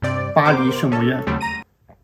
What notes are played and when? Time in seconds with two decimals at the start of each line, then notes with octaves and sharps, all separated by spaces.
0.02 G2 C3 C4 D5
0.45 C3 B3 A#4 C5 D6
0.92 C#4 A4
1.27 D#2 C#3 F#3 G3 A3 C4
1.41 A#5 A#6 D#7